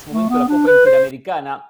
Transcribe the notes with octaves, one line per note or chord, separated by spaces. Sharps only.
A3
B3
D4
B4
C5